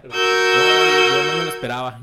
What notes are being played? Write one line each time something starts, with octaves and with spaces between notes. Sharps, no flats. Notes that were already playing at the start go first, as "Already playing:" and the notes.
F#4 A#4 E6 G6 G#6